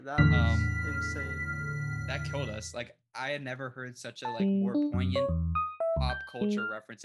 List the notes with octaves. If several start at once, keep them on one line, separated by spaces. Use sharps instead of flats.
E2 A2 D3 F6 B6
A5
G3
D4
F#2
C#5
E2
D#6
E5
C#2
G6
G#3
F6